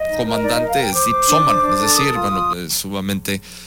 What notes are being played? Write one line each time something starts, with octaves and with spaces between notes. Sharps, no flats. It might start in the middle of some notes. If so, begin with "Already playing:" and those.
Already playing: D#5
D#4
A#4 D#5
D#4 D5
A#4 D#5
F5
A#4
G5
C5 D6
C5
D4
C5
D4
A4
A#4 D#6
F4
F4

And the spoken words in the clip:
comandante es dipsómano, es decir, bueno, pues, sumamente